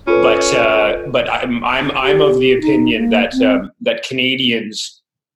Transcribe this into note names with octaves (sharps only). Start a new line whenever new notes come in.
C#4 F4 A4 B4
G4
D#4
A#3
C4